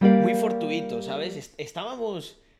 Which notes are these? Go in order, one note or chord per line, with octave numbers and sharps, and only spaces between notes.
G3 A#3 G4 A#4 D5 F5